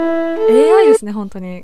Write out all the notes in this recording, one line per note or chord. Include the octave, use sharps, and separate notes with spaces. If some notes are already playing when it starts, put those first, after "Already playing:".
Already playing: E4
A4